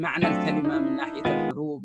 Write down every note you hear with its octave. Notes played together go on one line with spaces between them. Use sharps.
F#3 A3 C4 D4 F4 A4
D#4
E4
D#3 G#3 B3 F4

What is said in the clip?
معنى الكلمة من ناحية الحروب